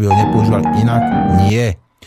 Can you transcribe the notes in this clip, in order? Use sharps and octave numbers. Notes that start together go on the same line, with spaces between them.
G#5
D#2 D#3 F#3 A5
G#5
F5
F#5
A1 G2 D#3 G3 G5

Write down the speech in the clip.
by ho nepoužívali inak? Nie.